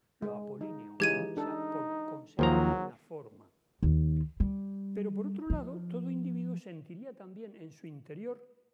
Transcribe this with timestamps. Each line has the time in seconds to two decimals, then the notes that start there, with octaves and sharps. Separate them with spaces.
0.22 G#3
0.61 D#4
1.00 C#3 E3 G#3 D#4 G4 G#6 D#7
1.37 D4 D#4 A4
2.39 D#2 F3 F#3 A#3 G#4 C5 A#5
3.83 D#2
4.40 G3
5.50 F3